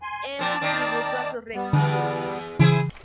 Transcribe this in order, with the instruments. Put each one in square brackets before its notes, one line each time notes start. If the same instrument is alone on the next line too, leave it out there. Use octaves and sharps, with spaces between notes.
[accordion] G#5 C6
[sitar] A#2 F3 C4 [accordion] D5 A5
[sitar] D#3 A#3 C4
[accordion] G3 B3
[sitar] E2 [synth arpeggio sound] D3
[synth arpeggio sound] C#3 E3 [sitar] E4 G#4 C5